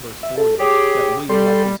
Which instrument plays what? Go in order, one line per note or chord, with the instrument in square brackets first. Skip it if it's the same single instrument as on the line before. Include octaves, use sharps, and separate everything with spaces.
[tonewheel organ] E5
A4
[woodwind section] G4 G#4 [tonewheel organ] C#5
[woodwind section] G3 [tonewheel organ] A4 G5 C6